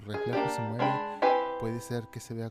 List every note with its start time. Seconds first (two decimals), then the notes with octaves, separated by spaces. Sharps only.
0.14 G#4
0.33 A#3 D4 G4
0.79 G#3 D4 G5 B5
1.22 C4 E4 G4 B4 G#5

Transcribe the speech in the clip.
reflejo se mueve puede ser que se vea